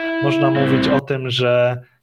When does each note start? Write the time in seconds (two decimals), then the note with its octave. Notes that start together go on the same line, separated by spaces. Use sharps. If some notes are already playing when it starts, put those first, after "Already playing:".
Already playing: E4
0.56 A2 C4
0.61 G3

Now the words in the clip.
można mówić o tym, że